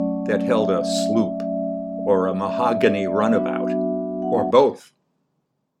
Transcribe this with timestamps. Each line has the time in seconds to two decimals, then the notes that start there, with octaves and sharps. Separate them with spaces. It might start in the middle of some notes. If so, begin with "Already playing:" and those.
Already playing: F#3 A3 C#4 D5
0.58 E5
2.40 E5
2.86 D5
3.31 F#3 B3 D4 F#4 E5
4.22 F#5